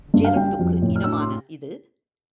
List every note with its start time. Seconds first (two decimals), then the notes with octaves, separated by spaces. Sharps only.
0.14 G2
0.25 F5
0.36 G3 G5
0.59 F2
0.82 A2
0.96 F6
1.04 D4 E6
1.12 D6
1.20 C6